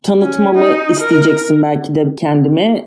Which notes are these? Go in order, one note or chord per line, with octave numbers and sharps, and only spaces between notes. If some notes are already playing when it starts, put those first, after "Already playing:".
C#4
D#4
A#4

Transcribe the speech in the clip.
Tanıtmamı isteyeceksin belki de kendime.